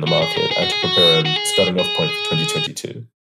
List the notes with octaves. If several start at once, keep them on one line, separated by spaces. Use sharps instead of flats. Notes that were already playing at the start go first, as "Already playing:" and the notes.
F#4
G#4
A#4
G#4
F#4
G#4
F#4
F#4
G#4
G#4